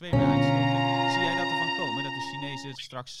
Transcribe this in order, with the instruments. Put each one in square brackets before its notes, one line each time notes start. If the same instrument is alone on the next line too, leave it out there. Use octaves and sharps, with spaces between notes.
[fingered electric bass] B2 D3 [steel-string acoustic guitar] C#4 [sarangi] F4 [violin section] A#5